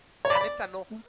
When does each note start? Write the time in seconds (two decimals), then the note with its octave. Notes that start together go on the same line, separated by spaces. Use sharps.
0.25 C#5
0.30 D5
0.35 B5
0.41 D5